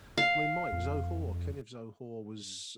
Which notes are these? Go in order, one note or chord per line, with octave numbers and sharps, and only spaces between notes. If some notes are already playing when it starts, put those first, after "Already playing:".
F5
F2